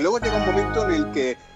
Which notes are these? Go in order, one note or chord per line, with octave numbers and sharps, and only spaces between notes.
G#1 G#2 D#5 F#5